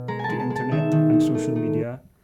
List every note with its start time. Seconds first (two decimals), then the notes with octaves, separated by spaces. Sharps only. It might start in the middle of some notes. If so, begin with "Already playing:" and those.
Already playing: B2
0.08 G#3 A#5
0.19 G#5 A5
0.29 G#3
0.40 A5
0.50 G#3
0.56 A5
0.72 D#3 E5
0.92 D#3
1.13 D#3
1.35 A3
1.56 A3